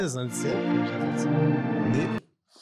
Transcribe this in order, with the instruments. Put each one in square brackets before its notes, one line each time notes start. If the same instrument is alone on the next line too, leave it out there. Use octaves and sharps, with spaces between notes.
[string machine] F3 A#3 D4 F5
C3 D#3 A#3 D4 G5
A5
A#2 F3 A3 D#4